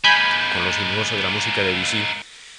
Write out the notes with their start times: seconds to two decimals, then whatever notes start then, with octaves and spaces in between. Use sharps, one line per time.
0.04 G#3 A#3 G#5 B5 G6